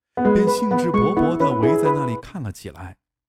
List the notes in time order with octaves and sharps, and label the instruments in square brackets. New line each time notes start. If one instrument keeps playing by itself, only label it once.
[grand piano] B3
[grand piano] G#3 [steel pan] B4
[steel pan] B4
[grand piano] B3 [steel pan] B4
[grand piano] G#3 [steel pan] C#6
[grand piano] B3 [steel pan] E4
[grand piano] C#4 [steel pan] B4
[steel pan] E4 [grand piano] G#4
[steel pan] B4